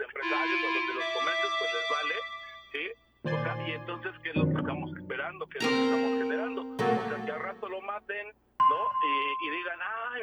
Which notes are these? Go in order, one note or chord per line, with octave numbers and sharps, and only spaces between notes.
E4 F4
E5 D6
A#2 D#3 C5 D5 G#5 C6
F#2 B2 D#3 F3 F#3 D4
C4 A#4 A#5
F#3 A3 A#3
C6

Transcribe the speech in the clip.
empresarios o a los de los comercios, pues les vale, ¿sí? O sea, y entonces, ¿qué es lo que estamos esperando? ¿Qué es lo que estamos generando? O sea, que al rato lo maten, ¿no? Y, digan, ay,